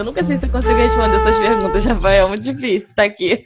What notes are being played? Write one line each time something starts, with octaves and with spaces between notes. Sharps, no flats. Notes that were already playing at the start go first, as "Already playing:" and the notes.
F3
B1
A4
D#1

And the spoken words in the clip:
Eu nunca sei se eu consigo responder essas perguntas, Rafael. É muito difícil estar aqui.